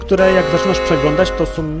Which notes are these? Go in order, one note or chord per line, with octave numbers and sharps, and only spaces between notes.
G#3 C4 F#4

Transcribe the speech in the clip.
które jak zaczynasz przeglądać, to są